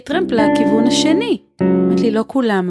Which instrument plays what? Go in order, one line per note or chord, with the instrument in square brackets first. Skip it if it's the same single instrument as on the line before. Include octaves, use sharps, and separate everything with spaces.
[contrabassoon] C2
[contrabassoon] C#2 [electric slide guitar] D4
[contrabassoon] C#2 [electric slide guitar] F#3